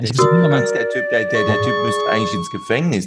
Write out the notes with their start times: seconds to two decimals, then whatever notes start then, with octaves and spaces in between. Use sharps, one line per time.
0.19 F#4 A#4 D5 D#6 E6
1.35 G#4 C#6